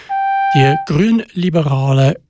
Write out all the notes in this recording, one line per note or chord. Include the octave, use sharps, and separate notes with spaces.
G5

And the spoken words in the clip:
Die grünliberalen